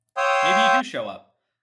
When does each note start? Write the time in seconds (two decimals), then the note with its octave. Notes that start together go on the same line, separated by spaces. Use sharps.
0.17 C#5 F5 G5 C6 D#6 E6